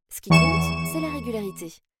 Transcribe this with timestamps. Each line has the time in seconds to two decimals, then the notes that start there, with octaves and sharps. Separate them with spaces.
0.30 E2 C#6 E7